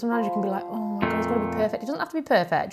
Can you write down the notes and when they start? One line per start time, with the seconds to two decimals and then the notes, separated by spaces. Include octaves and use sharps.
0.11 F3 C5 B5
1.02 F2 A#2 A3